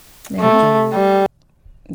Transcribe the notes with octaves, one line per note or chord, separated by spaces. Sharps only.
A3
G3